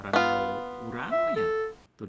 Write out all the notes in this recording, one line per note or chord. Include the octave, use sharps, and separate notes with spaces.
B3 F4
E5
A4